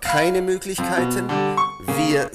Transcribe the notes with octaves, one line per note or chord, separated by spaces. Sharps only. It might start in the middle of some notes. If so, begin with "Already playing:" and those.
F5 B5
F2
B2
D3 G3
C#6
C#3 A#3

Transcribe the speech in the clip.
keine Möglichkeiten, wir